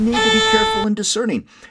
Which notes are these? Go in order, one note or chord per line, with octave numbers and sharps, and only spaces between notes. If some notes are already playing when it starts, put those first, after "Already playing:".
A4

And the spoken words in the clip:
need to be careful and discerning.